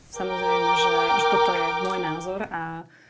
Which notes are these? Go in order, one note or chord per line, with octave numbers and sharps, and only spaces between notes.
A#4 G5 D6